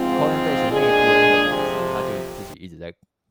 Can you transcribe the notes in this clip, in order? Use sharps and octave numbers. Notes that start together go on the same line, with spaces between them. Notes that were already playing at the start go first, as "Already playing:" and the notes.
Already playing: G#2 F3 G#3 C4 F4
A#2 G#3 D4 G#4
F2 C3 F3